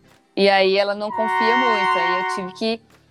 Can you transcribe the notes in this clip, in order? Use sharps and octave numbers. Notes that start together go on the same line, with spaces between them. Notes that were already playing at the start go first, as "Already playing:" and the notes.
F#4 A#5 C6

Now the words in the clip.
E aí ela não confia muito. Aí eu tive que